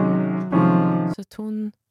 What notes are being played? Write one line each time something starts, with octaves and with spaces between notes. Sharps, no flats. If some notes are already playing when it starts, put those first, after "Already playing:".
Already playing: C3 D#3 F#3 G#3 C#4
C3 D#3 F3 G#3 C#4